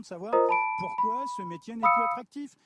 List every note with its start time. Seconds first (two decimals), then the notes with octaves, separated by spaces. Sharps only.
0.33 F4 A#4 C5 D#5 A#5 D#6
0.49 A5 B5 D7
0.98 B5
1.83 F5 B5 D#6 E6 C#7